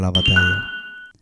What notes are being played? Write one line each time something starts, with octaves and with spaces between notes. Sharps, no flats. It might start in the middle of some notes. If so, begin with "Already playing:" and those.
G7
F7
F#6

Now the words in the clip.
la batalla.